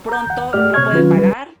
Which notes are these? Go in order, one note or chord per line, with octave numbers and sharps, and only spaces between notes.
A#5 G6
D#2 F#5
G#2 A3 G4 D5 F6
C3 C#5 C#6 F6 G#6
D#3 F#3 C#4 F4 B4
G3 B4